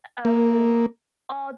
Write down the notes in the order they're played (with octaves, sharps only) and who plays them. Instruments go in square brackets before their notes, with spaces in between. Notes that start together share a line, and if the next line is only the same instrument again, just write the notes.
[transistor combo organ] A#3